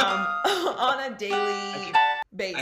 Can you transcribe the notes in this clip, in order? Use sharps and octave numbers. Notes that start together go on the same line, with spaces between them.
F5 D#6
G4 F#5
D5 F#5 A5 B5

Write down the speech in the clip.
on a daily I can- basis.